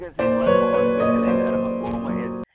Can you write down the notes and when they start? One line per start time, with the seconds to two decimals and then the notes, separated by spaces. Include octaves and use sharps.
0.19 A#2 C5 D5
0.46 F#3 B4 C#5
0.73 A#2 B4 C#5
1.00 A#2 C#5 D#5
1.27 F#3 C5 D5
1.54 F#3
1.81 A#2
2.09 F#3